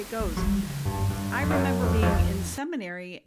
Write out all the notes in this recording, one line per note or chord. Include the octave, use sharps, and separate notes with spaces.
A#3
F#3
G3
C#3
G2
G#2
G2
F2
F#2
F2
E2
F2
F2